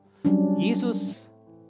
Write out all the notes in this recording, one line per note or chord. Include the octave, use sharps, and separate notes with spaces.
F#3 G3 C#4 D4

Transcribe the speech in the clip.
Jesus